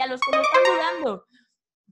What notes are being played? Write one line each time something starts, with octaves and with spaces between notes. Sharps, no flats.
C#6
D#5
D6
C5
A#5